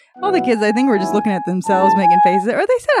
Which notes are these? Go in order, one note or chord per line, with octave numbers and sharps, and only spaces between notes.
B2 F#3 B3 E4 F#5
G#5
D#2 D#3 F#3 C#4 E4
G#2 F#3 C#4 A5
G#5